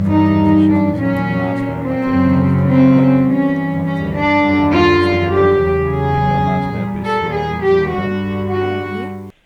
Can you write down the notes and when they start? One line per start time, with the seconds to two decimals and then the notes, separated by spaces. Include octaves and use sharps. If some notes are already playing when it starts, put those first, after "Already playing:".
Already playing: G2 E3 G3
0.10 D#4
0.68 D4
0.96 A#2 F#3 C#4
1.84 C4
2.12 F#2 C#3 F#3
2.70 C4
3.28 G2 E3 G3 C#4
3.86 C#4
4.15 D4
4.44 F#2 D3 G3
4.73 F4
5.30 G4
5.60 E2 C#3 F#3
5.89 G#4
6.76 A#2 G3
7.04 A4
7.33 G#4
7.63 G4
7.91 G2 D3 G3 F#4
8.49 F#4